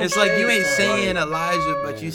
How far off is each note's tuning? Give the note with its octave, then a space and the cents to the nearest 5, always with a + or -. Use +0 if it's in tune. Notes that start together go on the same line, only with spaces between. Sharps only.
C#5 -5
C#5 +25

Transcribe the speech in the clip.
it's like you ain't saying Right. Elijah, but you Yeah.